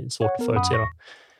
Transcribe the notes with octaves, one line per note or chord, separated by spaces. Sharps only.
C#5 F#5
B3 A#4
F#2 F#5 B5 D#6
C#6 A#6